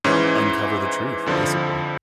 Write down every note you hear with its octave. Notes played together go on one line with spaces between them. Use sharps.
G#2 E3 C#4
F2 D3 F3